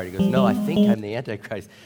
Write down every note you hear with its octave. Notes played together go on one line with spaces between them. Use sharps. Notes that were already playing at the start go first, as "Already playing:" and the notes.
F3 G3
G3
B3
G#3
G3
G#3